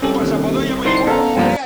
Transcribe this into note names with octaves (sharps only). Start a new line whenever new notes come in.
C2 C#4 G4 A4
D#2
D3 C4 D#4 E4 C5 C6
B3 C#4 A4 F5 A#5
G2 A#2 F3